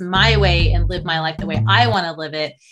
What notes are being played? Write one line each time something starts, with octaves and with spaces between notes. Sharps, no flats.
C#2
G1
D#3
G3
A2